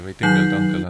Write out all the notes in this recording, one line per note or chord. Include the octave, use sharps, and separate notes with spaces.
D#3 F#3 D#4 G6 C7 F#7